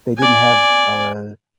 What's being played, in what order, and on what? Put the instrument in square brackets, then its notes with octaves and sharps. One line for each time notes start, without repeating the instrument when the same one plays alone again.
[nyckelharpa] D5 G#5